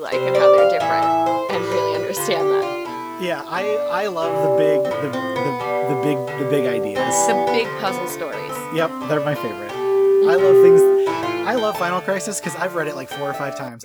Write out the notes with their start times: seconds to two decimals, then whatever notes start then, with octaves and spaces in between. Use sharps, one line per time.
0.12 C3 G3 C5
0.35 D5
0.58 F5
0.80 A2 E3 E5
1.02 E5
1.26 C5
1.49 A2 G3 B4
1.71 B4
1.94 B4
2.16 D3 G3 F4
2.40 G4
2.62 F4
2.85 B2 A3 E4
3.54 B2 A3 D4
4.22 C3 E3 G3
4.85 C4
4.91 A2 F3 A3 B3
5.13 C4
5.36 B3
5.60 B2 G3
6.27 D3 G3
6.95 C3 E3 G3 C4
7.13 B3
7.30 B3
7.47 B3
7.60 B3
7.64 D3 F3 A3 C4
7.87 B3
8.10 A3
8.32 D3 A3 B3
8.49 C4
8.55 B3
8.78 C4
9.01 B2 A3 D4
9.36 F4
9.69 B2 A3 G4
10.38 C3 F3 A3
11.06 A2 E3 A3 E4
11.23 F4
11.57 G5
11.74 D3 A3 A5
12.43 D3 F3 A3
13.11 D3 A3 G5
13.34 E5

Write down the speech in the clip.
like and how they're different and really understand that. Yeah, I I love the big the the the big the big ideas. The big puzzle stories. Yep, they're my favorite. I Mhm. love things. I love Final Crisis because I've read it like four or five times.